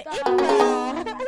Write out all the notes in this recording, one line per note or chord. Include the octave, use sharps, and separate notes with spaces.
B3 F#4
A#3 C#4
C#4 F4 G#4
B3 D#4